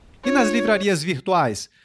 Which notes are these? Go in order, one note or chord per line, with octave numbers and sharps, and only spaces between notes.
D4 F4 C#5